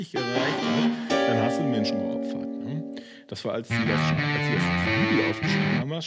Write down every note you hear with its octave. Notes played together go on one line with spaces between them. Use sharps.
G4
C#4 G4
A#3 G4
A#3 C#4 G4 C#5 D5 G5
A#2
D#2
D3
F2
E4 C#5
D#3 G3